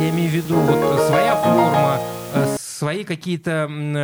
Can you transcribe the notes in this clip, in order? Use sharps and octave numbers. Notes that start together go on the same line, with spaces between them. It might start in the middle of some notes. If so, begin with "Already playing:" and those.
Already playing: F2 D#3 A#3 G#4
D#2 D#3 A#3 G#4
F4 A#4
G#4 C#5
A#4 D#5
C#5 F5
D#5 G#5
A#2 F3 A#3 D#5 G#5
F5 A#5
D#5 G#5
C#3 G#3